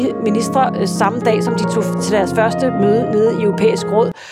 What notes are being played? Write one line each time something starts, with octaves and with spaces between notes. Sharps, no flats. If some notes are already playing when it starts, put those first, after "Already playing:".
Already playing: G#2 C#4
A#3
F3
C#4
G#2
F3
A#2 D#4
F3 G#4
A#2 A#4
C#5
F3
C#5
F2 A#4
F4
C#3 F3
F5
F2 D#5
F5
C#3 F3
G#2 D#5
F3 A#4
G#2 A#4
F3 G#4